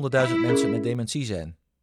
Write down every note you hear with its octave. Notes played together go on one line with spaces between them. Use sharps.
E4 E5
C#4 G#4 A#4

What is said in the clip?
300.000 mensen met dementie zijn.